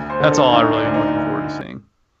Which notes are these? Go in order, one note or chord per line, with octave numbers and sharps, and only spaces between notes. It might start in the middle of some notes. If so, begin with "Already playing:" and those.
Already playing: D2
C5
D3
A4
D2 D#4
D4
D2
D#4
D2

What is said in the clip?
that's all I really am looking forward to seeing.